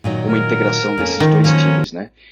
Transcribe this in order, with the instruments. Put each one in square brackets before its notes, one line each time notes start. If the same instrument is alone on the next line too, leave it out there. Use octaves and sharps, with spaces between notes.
[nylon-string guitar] A#2 D#3 F#3
[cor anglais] A#4
[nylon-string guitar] F2 A#3 C#4
[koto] D#3 [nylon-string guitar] F3
[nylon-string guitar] F3 F#3 A#3 [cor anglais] C#4